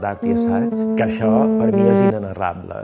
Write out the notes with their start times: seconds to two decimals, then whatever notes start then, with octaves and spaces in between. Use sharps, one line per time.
0.22 A#3
0.71 A3
1.22 A3
1.73 G3